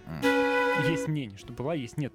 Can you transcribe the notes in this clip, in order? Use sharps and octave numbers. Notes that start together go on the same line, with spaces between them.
C#4 B4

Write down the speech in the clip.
М. Есть мнение, что была, есть нет.